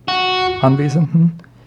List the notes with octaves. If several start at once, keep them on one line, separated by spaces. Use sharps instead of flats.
F#4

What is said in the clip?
Anwesenden